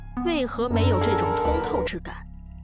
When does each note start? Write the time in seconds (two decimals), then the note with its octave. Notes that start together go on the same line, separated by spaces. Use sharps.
0.17 B3
0.71 F#2 D3 A4 A#4
1.01 G#4
1.45 D2 B4